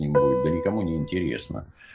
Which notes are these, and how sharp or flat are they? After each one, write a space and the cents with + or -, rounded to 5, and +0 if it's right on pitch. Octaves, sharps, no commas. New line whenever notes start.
B4 +15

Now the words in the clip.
ним будет? Да никому не интересно.